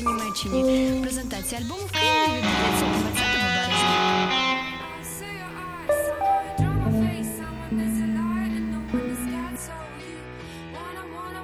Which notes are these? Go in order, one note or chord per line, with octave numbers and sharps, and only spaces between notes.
D6
C4
D#4
G#2 F#3
B3
F#3 G#4
C4
D5
G5
G#1
A3
A3
B3